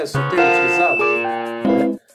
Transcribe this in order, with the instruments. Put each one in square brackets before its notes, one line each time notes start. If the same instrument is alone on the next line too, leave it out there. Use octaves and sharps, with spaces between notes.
[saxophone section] G#2 B3 C#4 [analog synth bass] C#3 [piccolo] C#6
[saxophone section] D3 F3 [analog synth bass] F4 [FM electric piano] A#4 F5 F#5 [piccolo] E7
[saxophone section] A#2 [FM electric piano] G#4 D6
[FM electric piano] G5
[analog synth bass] G#3 [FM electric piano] C4 E4 B4 [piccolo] F5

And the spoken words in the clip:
Esse o termo utilizado? Né?